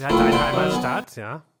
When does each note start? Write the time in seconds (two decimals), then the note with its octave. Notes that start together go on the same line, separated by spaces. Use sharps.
0.10 D#3 F3 A3 A#3 E4
0.32 D5 E5 F#5 G5 B5 C6
0.53 F#3
0.71 B3 G#5